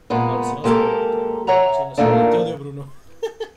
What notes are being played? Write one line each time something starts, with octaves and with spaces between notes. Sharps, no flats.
A#2 G#3 B3
G#3 A#3 G4 A4 A#4
C#5 E5 F#5 A#5
A#2 D#3 A3 A#3 D4